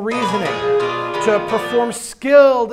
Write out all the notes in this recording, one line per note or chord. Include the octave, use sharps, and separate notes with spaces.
B2 A#3 D4 D#5
B4
G#4
A#4
A#2 F3 G#3 G#4
B2 G#3 D4 F4
D#3 G#3 B3
A#2 F3 B3 D4